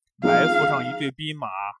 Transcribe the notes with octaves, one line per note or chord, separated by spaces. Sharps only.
F3 G#3 D#4 G#4 F5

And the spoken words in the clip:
埋伏上一队兵马，